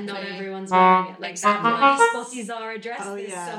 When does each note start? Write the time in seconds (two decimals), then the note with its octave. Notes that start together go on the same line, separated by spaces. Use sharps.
0.72 F#3
1.45 G#3
1.64 A#3
1.81 C#4
1.99 A#4